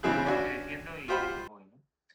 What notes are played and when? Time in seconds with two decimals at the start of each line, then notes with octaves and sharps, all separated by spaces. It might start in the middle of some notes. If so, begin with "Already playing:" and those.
0.03 G2 C#3 E3 C4 G#4 F#6
0.25 C#4 D4 F#4
1.08 F4 G4 C5 F#5 B5